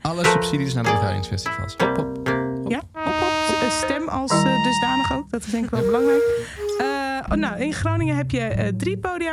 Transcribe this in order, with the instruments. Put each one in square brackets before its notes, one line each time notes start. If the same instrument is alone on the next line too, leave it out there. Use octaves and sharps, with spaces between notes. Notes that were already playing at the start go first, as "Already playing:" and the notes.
[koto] F3 A3 A#4 B4 A5
A#3 G#4 D5
E4
C3 G3 A#3
C3 A#3
[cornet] D#4
[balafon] C5
[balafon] D#3 G3 E4 [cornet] A#5
[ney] A#4
G#4
[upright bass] F3 G#3
G#2
C3
A2 F#3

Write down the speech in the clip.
Alle subsidies naar de bevrijdingsfestivals. Hop, hop. Hop. Ja, hop hop. Eh, Stem als eh, dusdanig ook. Dat is denk ik wel Ja. belangrijk. Eh, oh, nou, in Groningen heb je drie podia